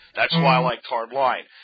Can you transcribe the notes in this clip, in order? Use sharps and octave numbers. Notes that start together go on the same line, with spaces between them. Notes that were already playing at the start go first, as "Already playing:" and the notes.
E3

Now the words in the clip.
That's why I like tarred line.